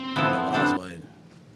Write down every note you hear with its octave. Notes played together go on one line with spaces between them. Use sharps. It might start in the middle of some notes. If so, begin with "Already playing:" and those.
Already playing: C4
F3 B3 E4 A4
B3 D4 A4 C5